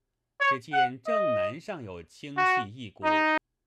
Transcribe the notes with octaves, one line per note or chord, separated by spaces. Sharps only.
C#5
F#5
D#5
F#4
D#4